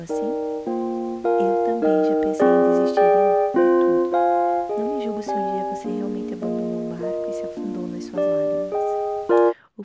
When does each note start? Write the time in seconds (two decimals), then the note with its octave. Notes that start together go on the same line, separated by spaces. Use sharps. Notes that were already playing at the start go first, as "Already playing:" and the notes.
0.09 D#4 A#4 D5 G5
0.66 A#3 F4 C5 G5
1.24 F4 A#4 F5 G#5
1.82 D#4 A#4 D#5 G5
2.40 C4 F4 G#4 D5
2.97 G#4 D5 G5
3.54 C4 F4 C5
4.12 F4 C5 F5 G#5
4.69 G#4 D#5 G#5
5.27 C4 G4 D5 G#5
5.84 A#3 D4 G#4
6.42 A#3 F4 G#4 D#5
6.99 F4 A#4 D#5
7.56 A#3 D4 F4
8.14 D4 G4 D5
8.72 G#4 D#5 G5
9.29 F4 A#4 D5 G#5